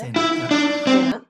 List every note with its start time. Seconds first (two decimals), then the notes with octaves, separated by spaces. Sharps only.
0.16 E4
0.51 D4
0.87 C4